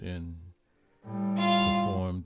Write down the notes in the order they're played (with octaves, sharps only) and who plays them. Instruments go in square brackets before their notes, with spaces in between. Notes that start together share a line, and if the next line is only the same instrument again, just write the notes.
[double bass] A2 G3
[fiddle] F4 F5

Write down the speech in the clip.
and performed